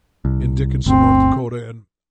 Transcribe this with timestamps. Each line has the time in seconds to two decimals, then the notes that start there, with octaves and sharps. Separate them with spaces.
0.25 C2
0.86 G1 D2 C4